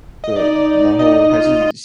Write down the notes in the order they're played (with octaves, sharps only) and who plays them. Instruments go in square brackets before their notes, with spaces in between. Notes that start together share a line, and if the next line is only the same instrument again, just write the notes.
[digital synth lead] D#5
[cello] D#4 [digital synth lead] D5
[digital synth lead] D#5
[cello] F4